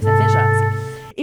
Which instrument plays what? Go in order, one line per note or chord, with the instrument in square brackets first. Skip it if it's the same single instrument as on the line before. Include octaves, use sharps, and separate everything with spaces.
[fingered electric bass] G#2 C3 [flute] A4